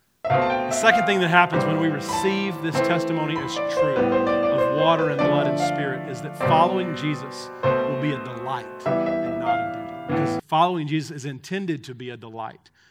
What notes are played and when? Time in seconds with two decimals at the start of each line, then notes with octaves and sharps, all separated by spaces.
0.25 E5
0.30 B2 A3 C4 F5
0.41 A5
0.50 G5
0.71 E5
0.90 F5
1.53 A2 E3 G3 C4
2.09 B5
2.13 A5
2.74 E3 A3 C4
3.36 B5
3.56 D5
3.77 C5
3.96 A2 G3 B3 B4
4.12 C5
4.27 D5
4.43 D5
4.58 C5
4.78 C5
4.99 B4
5.19 D3 F3 A3 D5
5.39 E5
5.60 F5
6.40 B2 G3 C4 D5
7.63 B2 A3 C4 C5
8.86 E3 G3 B3 E5
9.06 E5
9.26 E5
9.46 F5
10.08 A2 E3 B3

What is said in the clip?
The second thing that happens when we receive this testimony as true of water and blood and spirit is that following Jesus, will be a delight and not a duty. Because following Jesus is intended to be a delight